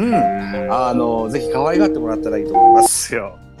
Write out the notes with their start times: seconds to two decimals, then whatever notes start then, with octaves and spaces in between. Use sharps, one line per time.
0.12 G4 F5
0.53 C5
0.93 D#4
1.34 A#4
1.74 D#4
2.14 A#4
2.54 F4 G5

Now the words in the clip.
うんんあの、ぜひ可愛がってもらったらいいと思いますよ。